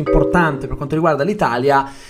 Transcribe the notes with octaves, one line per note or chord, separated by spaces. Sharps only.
D#4 G4 B4 C#5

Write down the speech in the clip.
importante per quanto riguarda l'Italia,